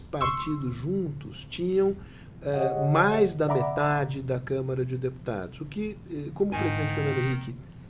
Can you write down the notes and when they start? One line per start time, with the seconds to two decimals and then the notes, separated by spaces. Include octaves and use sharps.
0.21 C6 C#6 E6
2.54 G4 G#4 C#5 D#5 F#5
3.48 D5 E5 F#5 A#5 B5 D6
6.52 G#2 D#3 G#5